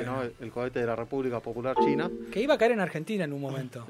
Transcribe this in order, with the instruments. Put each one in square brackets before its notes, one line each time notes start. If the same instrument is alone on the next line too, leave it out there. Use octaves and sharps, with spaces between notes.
[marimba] A3 A#3 F4 G4 A#4 A5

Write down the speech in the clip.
Sino el, el cohete de la República Popular China. Que iba a caer en Argentina en un momento.